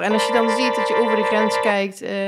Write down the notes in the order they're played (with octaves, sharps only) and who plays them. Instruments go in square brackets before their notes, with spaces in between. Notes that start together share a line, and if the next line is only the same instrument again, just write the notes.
[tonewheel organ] A#4 C5 D5 A5 B5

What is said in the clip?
En als je dan ziet dat je over de grens kijkt, uh,